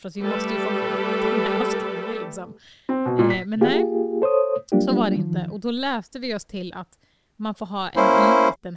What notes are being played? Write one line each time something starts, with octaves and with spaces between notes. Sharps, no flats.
G3 A3 G4 A4 B4
C4
B2
A#2
B6
A#3 F4 G4 G#4
A4 C5 C#5 D#6
F#3 G3 A#3 D4 F4 G4
D#3 F3
A#3 C#4 E4 C5